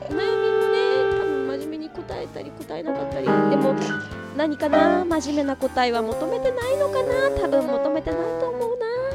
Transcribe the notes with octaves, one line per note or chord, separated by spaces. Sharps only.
G4 A4
C#4
D#3 G3 G#3
F#6
G3 D4 D#5 E5 G5
A3
C4
G3
C#3
D#4
C#4
E3
B3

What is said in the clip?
お悩みもね多分真面目に答えたり答えなかったり。でも何かな？真面目な答えは求めてないのかな？多分求めてないと思うな。